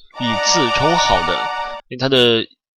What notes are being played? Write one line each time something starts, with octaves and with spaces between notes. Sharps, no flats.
D5 D#5 F#5 A5 A#5 D6